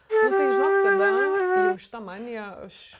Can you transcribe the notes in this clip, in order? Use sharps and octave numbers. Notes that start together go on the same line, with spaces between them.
A4
G4
F#4